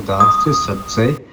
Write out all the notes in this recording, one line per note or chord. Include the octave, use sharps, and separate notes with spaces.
D#6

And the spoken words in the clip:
dárce srdce,